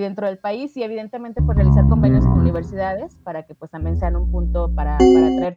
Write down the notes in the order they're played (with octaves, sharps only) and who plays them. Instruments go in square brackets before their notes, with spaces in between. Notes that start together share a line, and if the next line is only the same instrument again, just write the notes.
[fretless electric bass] D2
C#2
D#2
C3
B1
E2
[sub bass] E2
A#1
[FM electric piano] C4 F#4